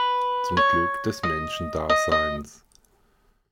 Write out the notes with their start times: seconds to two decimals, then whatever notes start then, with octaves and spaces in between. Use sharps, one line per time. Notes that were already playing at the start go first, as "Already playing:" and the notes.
Already playing: B4
0.57 C#5
1.23 D#5
1.90 D#5
2.12 D#5